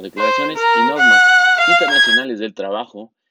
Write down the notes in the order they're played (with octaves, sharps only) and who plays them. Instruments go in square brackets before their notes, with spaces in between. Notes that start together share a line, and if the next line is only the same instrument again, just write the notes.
[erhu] C5
A#4
F#5
F5
G#6